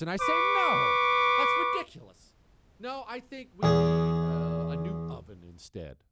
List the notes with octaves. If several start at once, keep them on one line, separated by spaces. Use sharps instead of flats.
B4 C#6 D6
E2 G#4